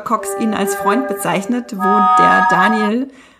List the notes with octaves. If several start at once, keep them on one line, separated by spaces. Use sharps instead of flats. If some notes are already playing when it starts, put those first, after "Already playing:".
G4 D5
F#5 A#5 D#6 G#6